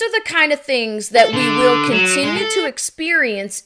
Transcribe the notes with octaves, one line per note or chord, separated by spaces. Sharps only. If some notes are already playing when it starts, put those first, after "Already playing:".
A4
D3
F#3
G#3
A4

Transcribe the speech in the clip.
are the kind of things that we will continue to experience